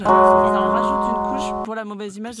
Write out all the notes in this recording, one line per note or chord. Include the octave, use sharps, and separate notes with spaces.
F#3 G#3